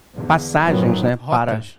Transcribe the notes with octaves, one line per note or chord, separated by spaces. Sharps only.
E2 D3
F#2 A2 D#3 F3 F#3 B3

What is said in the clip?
passagens né Rotas.